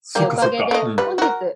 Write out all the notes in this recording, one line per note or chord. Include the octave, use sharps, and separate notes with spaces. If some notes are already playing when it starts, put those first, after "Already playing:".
A#3 G4
C5
A3 D#5
G3 B4
F#4 A#4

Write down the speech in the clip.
えおかげでうん本日、